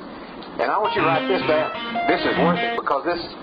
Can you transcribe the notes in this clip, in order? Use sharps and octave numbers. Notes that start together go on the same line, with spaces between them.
A#4
C#3
C4
C3
E5
A#3
F5
D#4
F2
A#3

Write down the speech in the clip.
And I want you to write this down. This is worth it because this